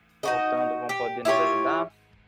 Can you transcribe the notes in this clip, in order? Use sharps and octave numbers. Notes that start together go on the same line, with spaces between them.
D#4 F#4 D#5
G4
E4 F4 G4 C#5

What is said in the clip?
voltando vão poder nos ajudar?